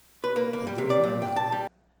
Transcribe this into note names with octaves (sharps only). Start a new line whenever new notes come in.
B4
A#3
A#3
G3
C3
D5
A#2
G5
A5
G3